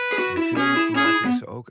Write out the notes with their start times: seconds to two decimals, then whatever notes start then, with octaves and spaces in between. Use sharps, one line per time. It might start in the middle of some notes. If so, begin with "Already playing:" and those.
Already playing: B4
0.12 G#4
0.19 F#4
0.37 E4
0.57 C#4 G#4
0.77 E4
0.95 C#4 G#4
1.06 E4
1.25 B3